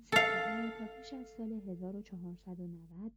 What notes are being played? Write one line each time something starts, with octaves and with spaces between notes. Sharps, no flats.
A4 F5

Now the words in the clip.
سکه ها تا پیش از سال 1490